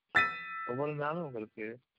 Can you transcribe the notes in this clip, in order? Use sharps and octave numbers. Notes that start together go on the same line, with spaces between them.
E6 A6 B6 D#7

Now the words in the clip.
ஒவ்வொரு நாளும் உங்களுக்கு